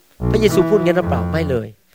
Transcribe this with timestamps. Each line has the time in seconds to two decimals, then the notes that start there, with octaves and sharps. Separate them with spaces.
0.20 B1
0.50 E3
1.01 F2